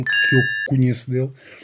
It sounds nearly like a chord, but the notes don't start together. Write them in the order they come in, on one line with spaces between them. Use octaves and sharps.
A6 G#6 F7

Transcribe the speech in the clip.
que eu conheço dele.